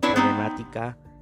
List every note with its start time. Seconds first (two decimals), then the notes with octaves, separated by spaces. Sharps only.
0.02 C4 D4 E4 B4 C#5
0.16 B3 C4 D#4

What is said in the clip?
problemática